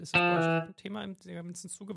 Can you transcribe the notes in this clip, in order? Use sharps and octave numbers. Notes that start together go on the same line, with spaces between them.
F3
E3